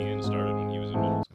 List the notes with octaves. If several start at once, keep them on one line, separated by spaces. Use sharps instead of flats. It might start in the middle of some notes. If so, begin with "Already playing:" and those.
Already playing: G#2 G#3 C4 G#4
G#2 G#3 C4
G#2 E3 A3 C4